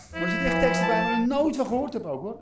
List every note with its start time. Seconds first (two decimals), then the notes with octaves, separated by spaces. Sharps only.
0.15 F3 E4
0.46 E3
0.82 A5